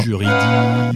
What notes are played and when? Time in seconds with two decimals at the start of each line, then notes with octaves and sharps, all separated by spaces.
0.24 C#4 D#4 B4 F5 F#5